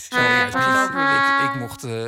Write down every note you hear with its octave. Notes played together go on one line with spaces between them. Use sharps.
B3
C4
C#4